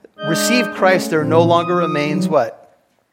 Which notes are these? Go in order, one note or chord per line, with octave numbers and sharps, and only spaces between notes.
G#3 D4 D#5 G6
G#3 A3 C#4
A#2 D#3 F3 C4
F3 D#6
E3 F#3 G3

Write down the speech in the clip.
receive Christ, there no longer remains what?